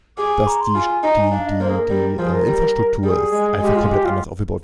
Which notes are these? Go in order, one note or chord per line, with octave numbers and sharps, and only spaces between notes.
G#4 D6
A#5
C6
F4 G#5
D#4 A#5
G#5
D4 F5
D#5
A#3 C5
G#4
A#4
G3
F3 G#4
A#4
G3
G3 G#4
G#3
G#3 G4
F4
G4
F4